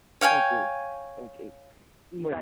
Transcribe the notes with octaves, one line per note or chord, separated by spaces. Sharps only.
C#5 F5 G5 G#5